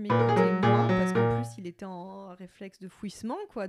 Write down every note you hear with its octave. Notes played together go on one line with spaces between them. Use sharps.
A#2 B4
A#4
G#4
F#3 A#4
A#2 G#4
F#3
A#2 A#4